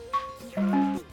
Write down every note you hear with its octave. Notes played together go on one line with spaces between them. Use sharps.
C#6
G3
C#4